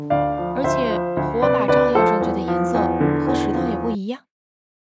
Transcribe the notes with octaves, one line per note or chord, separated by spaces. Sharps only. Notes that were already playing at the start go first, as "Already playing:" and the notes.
Already playing: D3
D2 D5 F5
F3
D2 C5 E5
F3
D2
C3 B4 D5
D2 B4 D5
F3 A4 C5
E2
F3
E2
D3
E2
F3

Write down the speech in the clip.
而且火把照耀上去的颜色和石头也不一样。